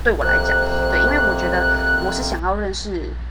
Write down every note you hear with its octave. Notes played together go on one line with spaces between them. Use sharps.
F2 C3 A#3 C5 F#6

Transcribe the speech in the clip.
对我来讲，对，因为我觉得我是想要认识